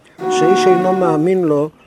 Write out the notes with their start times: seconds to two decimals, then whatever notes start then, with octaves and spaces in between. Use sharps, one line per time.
0.24 F#4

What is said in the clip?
שאיש אינו מאמין לו